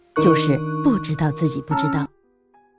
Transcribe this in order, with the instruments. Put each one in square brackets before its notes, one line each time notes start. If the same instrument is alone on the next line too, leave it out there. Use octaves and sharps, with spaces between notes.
[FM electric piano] D#3 D4 D#4 A#4 C#6 F#6
C#4 A5 A#5 E6 F6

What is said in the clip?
就是不知道自己不知道。